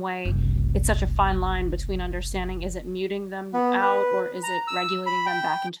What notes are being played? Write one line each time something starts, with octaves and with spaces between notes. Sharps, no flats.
F#1 C2
B3
B4
A#5
E6
B5
G5